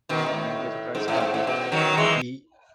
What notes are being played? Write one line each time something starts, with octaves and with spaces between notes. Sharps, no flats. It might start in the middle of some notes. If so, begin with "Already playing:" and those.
B2 D#3
A2
G#2
A2
G#2
A2
B2
D#3 F#3
E3 G#3